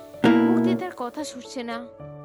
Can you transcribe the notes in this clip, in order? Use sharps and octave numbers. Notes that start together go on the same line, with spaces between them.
B2 A#3 E4